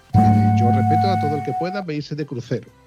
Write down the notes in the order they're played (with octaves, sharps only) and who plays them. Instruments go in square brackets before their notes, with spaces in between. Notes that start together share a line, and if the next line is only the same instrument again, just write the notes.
[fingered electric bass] G#2 F#3 A3 [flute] F#5